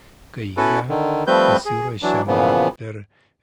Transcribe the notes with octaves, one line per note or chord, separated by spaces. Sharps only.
B3 C#4 E4 F#4 A4 B4
D3 D#3
F3 G3 A3 C4 B4 G6
G#4
E3 F#3 D4
A#2 C#3 E3 F3 B3